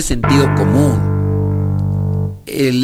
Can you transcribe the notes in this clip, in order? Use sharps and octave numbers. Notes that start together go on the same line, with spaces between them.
G1 D3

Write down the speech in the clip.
sentido común. El